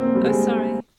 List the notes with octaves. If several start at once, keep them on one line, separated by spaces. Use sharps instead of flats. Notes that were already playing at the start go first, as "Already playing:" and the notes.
Already playing: D2 C#3 F3 G#3 A#3 C4
G3
G#3